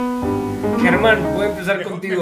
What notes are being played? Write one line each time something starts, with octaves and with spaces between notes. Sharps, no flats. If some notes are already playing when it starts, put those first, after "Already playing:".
Already playing: B3
G#1 G2 G3
G#3
A#3
B3
D#2 C#3 G#3 C#4
D#4